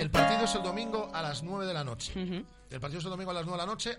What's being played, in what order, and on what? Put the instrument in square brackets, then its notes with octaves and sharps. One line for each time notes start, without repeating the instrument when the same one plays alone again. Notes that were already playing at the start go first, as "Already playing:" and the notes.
[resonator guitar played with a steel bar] G3 A3 C#4 C#5 D#5 F5